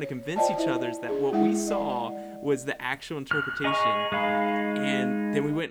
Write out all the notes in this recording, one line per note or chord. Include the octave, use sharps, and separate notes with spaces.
C#5
F4 C5 D5 D#5 G5 A5
E4 E5
D4 G#4
G#3 E4 E5 F#5
D5 D#5
F6 F#6
G#4 D#5 A#5 C#6
G#3 D#4 F5 B5